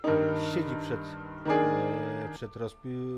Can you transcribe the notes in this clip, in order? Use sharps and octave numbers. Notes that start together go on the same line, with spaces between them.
G2 D#3 A#3 D#4
D#3 A#3 D4 G#4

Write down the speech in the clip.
siedzi przed, e, przed rozbi